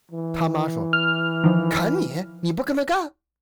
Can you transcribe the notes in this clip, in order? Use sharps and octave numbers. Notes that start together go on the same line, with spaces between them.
E3
F6
D#3 F3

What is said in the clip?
他妈说：“砍你？你不跟他干？”